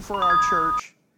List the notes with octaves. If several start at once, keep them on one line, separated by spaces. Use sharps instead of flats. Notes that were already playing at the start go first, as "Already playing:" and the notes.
B5
D#6
G#6